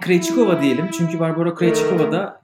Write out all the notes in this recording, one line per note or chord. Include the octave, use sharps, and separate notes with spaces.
E4
D#3 A3 A#4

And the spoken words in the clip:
Krejcikova diyelim. Çünkü Barbara Krejcikova da